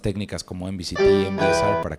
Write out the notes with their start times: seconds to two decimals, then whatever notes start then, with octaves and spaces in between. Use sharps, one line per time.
0.96 G3 D5
1.38 E2 B4 G5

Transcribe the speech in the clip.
técnicas como MBCT, MBSR, para